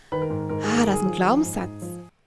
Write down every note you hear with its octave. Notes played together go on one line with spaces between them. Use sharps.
D#3 B4
A#4
G#2
G#2 A#4
D#3 G#4
A#4
D#3 G#4
F3
F3
G#2
G#2
F3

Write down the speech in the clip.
ah, da ist ein Glaubenssatz.